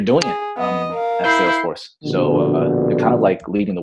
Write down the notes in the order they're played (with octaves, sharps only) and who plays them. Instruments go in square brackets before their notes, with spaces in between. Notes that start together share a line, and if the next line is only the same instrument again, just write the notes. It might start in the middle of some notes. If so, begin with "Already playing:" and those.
[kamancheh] G#4
B3 D#5
A#4 F5
[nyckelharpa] E4 [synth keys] G6 C7
[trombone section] A#1 B2 D3